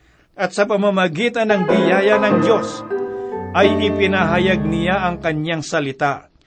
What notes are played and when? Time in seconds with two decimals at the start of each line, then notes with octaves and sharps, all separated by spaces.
1.49 G#4
1.68 G#3 A3 C#4 F#4 B4 C5
1.92 C5
2.12 C4 B5 D#6
2.30 A2 D#3 D4 C5
2.90 B3 G4
3.32 F#2 A4
3.62 A3 D4 G4 D#5
4.13 C#2 G#3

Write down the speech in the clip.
At sa pamamagitan ng biyaya ng Diyos, ay ipinahayag niya ang kanyang salita,